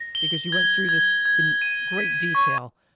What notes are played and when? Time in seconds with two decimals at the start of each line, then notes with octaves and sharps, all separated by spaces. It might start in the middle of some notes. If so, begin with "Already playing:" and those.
Already playing: A#6
0.15 G7
0.52 G#6
0.89 G#6
1.25 G#6
1.62 D#7
1.98 B6
2.35 C#6